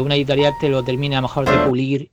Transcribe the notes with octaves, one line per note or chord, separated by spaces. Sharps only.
A#5
E1 F3 A3 D4 C5 C#5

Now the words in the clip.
una editorial te lo termine a lo mejor de pulir